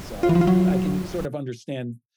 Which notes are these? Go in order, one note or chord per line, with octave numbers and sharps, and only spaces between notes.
F4
E3
F3
F4
F#3